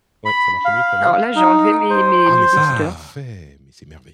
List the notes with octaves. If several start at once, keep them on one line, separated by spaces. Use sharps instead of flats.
B5
F5
D#4
C5